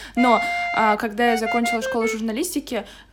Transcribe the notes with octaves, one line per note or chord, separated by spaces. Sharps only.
F5
F#5
F5
F5
C5
A4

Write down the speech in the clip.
Но э, когда я закончила школу журналистики,